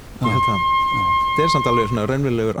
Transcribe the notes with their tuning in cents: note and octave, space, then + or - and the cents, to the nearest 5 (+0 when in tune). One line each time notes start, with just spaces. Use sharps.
C6 +35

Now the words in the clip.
ég held það þetta er samt alveg svona raunverulegur